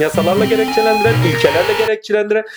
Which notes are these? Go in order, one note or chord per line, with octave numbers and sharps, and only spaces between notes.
G3
C4
G#5
B2 D#4
A#4
G#4 A#4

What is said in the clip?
Yasalarla gerekçelendiren, ilkelerle gerekçelendiren